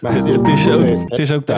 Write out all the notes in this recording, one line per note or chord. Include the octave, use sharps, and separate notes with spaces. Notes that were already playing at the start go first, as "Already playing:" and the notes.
C2
A#2 G3
C2 A#5
A#2 G3
F2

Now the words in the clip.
Het, het is ook, het is ook daar.